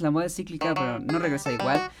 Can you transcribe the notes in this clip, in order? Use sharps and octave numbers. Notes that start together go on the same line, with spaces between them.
D#3
F#3
G#4
G3
A4
G3
F#4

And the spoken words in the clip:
La moda es cíclica, pero no regresa igual.